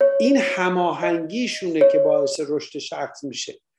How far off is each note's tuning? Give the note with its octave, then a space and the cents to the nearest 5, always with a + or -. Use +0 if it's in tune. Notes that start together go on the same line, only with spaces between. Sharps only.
C#5 -10
D#5 -10
C#5 -10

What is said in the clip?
این هماهنگیشونه که باعث رشد شخص میشه.